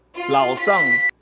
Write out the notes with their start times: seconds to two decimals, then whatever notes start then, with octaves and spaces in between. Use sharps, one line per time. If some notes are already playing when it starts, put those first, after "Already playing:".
0.15 F4
0.58 B6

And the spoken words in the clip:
老上